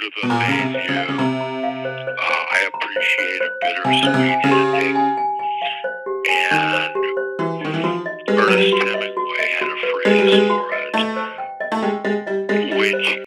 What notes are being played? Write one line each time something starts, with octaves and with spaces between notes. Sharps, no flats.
B2
A#2 A#5
C#3 A#5
C3
C5
C#3
F5
C#3
C3 A#5
A#5
F5
C5
C5
C5
A#5
A#5
C5
C5
C5
F5
C3 G#5
C#3 C5
C3
G#5
C#3
G4
F5
G#5
G#5
G#5
F5
C5
G4
G#5
D#3 G#5
C5
G4
C5
E3 F#4
D#3 D#4
E3
F3 F#4
D#5
G#3 B4
G3
F#3 B4
G3
F#4
D#5
F#4
D#5
F#4
B4
G#3 B4
G3
G#3 B4
F#4
D#5
A3 D#5
C5
G5
D#5
A3
G#3 G5
G#3 D#5
G3 D#5
G#3 D#5
G3 D#5
C5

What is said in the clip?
to the milieu. Uh, I appreciate a bittersweet ending. And Ernest Hemingway had a phrase for it, which